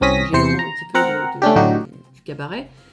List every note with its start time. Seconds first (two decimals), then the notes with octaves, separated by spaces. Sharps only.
0.01 C2 C4 C#4 D#6 A#6 B6
0.33 E2 C3 C5 C7 C#7
0.59 A#5
0.95 C4 A#4 F#5 A#5
1.42 A3 C#4 D4 G4
1.56 A2 D3 F#3 D#4 F#4 G4